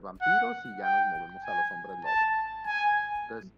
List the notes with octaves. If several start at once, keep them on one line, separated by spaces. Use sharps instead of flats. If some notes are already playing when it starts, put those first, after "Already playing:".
F#5
G5
G#5
A5
G#5